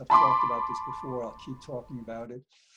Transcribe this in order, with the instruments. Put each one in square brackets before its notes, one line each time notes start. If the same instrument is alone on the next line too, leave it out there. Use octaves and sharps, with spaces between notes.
[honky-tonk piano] A5 B5 C6 D6